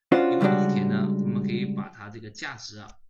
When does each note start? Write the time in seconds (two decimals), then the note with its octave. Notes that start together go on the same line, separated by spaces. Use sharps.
0.12 C#4 D4 F4 F#4 C5
0.41 C#3 G3 G#3 D4 F#4